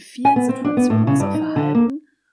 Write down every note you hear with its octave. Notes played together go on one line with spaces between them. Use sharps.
G#5
B3
C4
D4
B3
A2
C#3
G2
D#4
D3
A#3